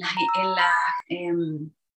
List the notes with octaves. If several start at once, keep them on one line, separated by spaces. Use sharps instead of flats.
A#5
E6
B5
G6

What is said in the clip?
en, la, em,